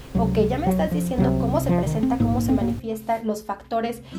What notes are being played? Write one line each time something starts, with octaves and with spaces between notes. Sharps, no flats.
C#2 C3 F#3
F#3
F3
C2 C3 F#3
F3
D#3
C4
A#1 G#2 A#3
C4
A#3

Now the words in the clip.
ok, ya me estás diciendo cómo se presenta, cómo se manifiesta, los factores